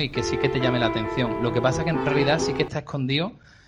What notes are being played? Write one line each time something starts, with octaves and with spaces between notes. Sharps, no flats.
F4 G4 A4
A4
E4
E4
F4 G4 A4
E4
E3
E3
C3 G4 A4
E3
C3 F#4 G#4